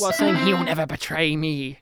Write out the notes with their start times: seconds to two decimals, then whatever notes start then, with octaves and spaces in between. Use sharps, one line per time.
0.11 E5
0.19 D4
0.27 E4
0.35 C4